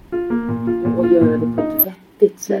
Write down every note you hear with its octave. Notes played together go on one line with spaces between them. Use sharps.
F4
A#3
A#2
F4
A#2
F4
A#2
A#2
D#4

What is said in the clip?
Och, och göra det på ett vettigt sätt.